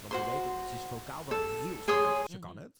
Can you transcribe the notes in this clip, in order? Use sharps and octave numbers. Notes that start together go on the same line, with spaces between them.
F#4 C5 C6
A4
G#4 C#5 C6 D#6